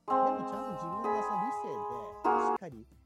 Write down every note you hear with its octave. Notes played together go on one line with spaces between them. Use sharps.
G#3 C4
G#4 B5
A#3 F4 F#4 G#4